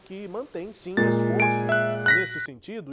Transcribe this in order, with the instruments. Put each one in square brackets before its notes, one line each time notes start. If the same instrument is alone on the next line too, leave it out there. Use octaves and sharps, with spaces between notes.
[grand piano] A#2 G#3 A#3 [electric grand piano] A6
[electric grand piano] G#5 D7
E5 F#6
F#6 A#6 B6